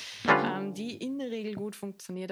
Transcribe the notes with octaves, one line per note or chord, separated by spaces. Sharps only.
D3 G3 C#4 D4 F4 B4